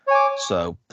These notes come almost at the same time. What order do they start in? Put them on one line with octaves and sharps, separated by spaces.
C#5 G#5 D6